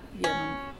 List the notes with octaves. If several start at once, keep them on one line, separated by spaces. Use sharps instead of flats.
C#4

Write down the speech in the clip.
genom